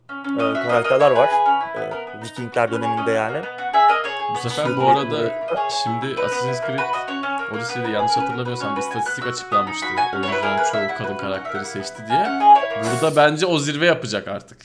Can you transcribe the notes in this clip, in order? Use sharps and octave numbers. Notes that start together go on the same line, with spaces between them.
C#4
C#4
C#4 D#5
F#4 E5
A#3 D#5
A#3 D#5
E4 C#5
G#4 B4
G#4
C#4
E4
B3
B3 A#4
B3
D#4
B3
F#4
C#4
B4
G#4 C#5
C#4 D#5
F#4
A#3
B3
F#4
G#4 E5
A#3 D#5
G#4 C#5
G#4
B3
B3
C#4 B4
G#4 A#4
E4 B4
E4
D#4
A#3
D#5
G#4 C#5
G#4 C#5
E4
E4
D#4 B4
B3
E4
A#3
F#4 B4
F#4 D#5
C#4 C#5
C#4
A#3
A#3
B3 B4
D#4 B4
G#4
A#4
C#4
B4
F#4 A#4
F#4 B4
C#4 C#5
F#4 B4
F#4 G#5
B3 F#6
F#4 E6
F#4
B3 D#6
D#4
F#4 B5
F#4 G#5
C#4
C#5
E4 B4
G#4 A#4
A#3 B4
E4 E5
E4 F#5
F#4 B4
C#4
D#4 F#5
A#3 E5
F#5
E4
B3
E4
A#3 G#5
C#4 F#5
G#4 D#5
E4 C#5
A#3
F#4